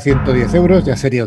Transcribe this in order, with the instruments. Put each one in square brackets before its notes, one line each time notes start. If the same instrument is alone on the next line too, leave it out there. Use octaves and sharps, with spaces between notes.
[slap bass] F#1 C#2